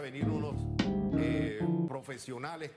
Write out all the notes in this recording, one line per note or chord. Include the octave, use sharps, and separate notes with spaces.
A1 G#2 A#3
D1
G#1 D2 G#2 G3
E1 C2 D#3 C#4
D3 E3 F3